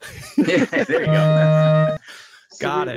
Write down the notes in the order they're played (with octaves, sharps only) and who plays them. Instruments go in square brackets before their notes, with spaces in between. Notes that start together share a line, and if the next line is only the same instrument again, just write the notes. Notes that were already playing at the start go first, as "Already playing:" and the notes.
[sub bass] D#3 [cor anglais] D#5